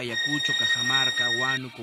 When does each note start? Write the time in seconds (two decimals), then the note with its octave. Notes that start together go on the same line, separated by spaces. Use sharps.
0.12 A#6